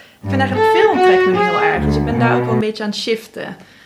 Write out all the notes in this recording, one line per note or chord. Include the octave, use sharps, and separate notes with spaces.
G2
A4
F#4
G#4
D2
B2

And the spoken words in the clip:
ik vind eigenlijk film trekt me nu heel erg. Dus ik ben daar ook wel een beetje aan het shiften.